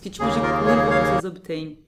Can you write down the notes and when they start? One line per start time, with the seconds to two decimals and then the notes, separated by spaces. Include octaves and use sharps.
0.19 D#2 C#3 A#3 G#4
0.43 F4 A#4
0.66 G#4 C#5
0.90 C#5 F5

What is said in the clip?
Que tipo de curva vocês obtêm?